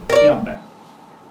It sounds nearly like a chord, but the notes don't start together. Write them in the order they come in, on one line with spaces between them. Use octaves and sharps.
A#4 C#5 D5